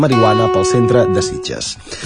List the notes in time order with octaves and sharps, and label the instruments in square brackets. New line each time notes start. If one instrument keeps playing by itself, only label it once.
[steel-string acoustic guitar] F#4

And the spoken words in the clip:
marihuana pel centre de Sitges.